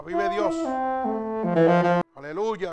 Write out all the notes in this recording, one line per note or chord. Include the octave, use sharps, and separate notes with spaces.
F4
E4
C4
A3
F3
E3
F3
F3